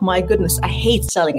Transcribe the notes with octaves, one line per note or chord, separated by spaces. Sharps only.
C#2 A4
B2
C#2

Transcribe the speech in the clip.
My goodness i hate selling.